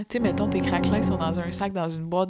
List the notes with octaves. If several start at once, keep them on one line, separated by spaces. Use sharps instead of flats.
F#1 F2 B2 F#3 C4 C#4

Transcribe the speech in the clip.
Tu sais, mettons, tes craquelins sont dans un sac, dans une boîte.